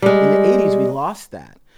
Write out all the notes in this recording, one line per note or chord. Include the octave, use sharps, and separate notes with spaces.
G3 G#3